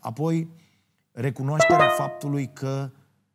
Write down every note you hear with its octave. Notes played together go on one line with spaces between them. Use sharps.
E5
F4
D#5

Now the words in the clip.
Apoi, recunoașterea faptului că